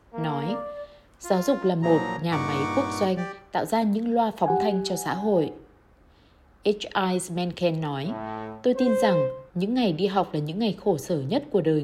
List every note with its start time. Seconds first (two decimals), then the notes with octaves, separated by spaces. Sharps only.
0.13 A#3
0.48 D5
1.23 F4
1.82 A#2 F3 F#3 A#5
2.32 G2 A#2 D#4 F#5 C#6 D6
3.17 G4 D5
4.46 G4 F#5 G#5
8.03 A2
8.76 C5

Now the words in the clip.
nói, giáo dục là một nhà máy quốc doanh tạo ra những loa phóng thanh cho xã hội. H.I. Mencken nói, tôi tin rằng những ngày đi học là những ngày khổ sở nhất của đời